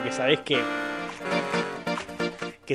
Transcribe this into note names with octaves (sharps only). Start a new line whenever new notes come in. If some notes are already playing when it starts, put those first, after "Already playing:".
Already playing: F#2 D3 G3 C4
A2 F3 A#3 D4
C#3 F#3 A#3